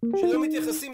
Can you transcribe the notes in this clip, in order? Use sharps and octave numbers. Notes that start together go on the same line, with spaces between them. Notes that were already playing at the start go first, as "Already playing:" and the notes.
A#3
G4
F4
D#4